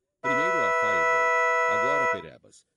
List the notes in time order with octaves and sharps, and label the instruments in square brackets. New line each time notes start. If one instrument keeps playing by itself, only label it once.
[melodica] B4 E5